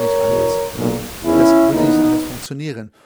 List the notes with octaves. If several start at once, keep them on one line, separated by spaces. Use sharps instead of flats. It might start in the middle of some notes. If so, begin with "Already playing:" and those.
Already playing: A#4 C#5
E2 B2
B1 A#2
E2 D#3 C#4 E4
D#2 C#3 E3 B3 D#4